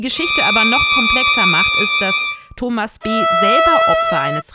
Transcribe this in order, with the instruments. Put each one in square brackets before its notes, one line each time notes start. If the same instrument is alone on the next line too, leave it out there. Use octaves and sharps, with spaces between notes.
[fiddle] D6 D#6
[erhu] E5